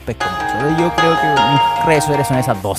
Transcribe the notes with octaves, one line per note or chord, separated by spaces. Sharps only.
F#3 G#4
D#3
D#3
A#3
F#3 G#4
C#3
C#3 A#4
A#3
A#3
D#3
A#3
D#3